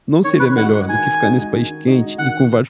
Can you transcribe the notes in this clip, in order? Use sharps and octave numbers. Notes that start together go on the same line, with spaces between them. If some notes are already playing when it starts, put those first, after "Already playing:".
D#3 C#5
B4
G#3 D#4 F#4 F#5
D#3 G#5
G#3 D#4 F#4
D#3
G#3 D#4 F#4
D#3 F#5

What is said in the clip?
não seria melhor do que ficar nesse país quente e com vários